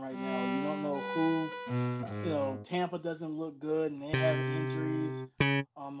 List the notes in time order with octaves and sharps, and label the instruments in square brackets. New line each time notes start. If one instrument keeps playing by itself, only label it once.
[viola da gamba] G3
B4
B2
G#2
[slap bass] C3
C#3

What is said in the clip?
right now. You don't know who, you know, Tampa doesn't look good, and they have injuries um,